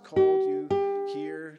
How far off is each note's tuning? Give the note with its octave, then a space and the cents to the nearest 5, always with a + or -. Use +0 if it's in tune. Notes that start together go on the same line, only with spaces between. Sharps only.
G4 -40
G4 +25